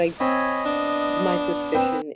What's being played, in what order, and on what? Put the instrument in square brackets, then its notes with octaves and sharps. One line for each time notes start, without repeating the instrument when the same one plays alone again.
[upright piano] C4 [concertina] C#5 G#5 B5 [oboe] D#5
[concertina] B3 [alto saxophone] D4
[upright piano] C4 B4 G5